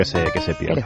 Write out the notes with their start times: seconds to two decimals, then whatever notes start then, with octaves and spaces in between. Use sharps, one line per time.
0.15 F#4
0.26 D5
0.37 D#4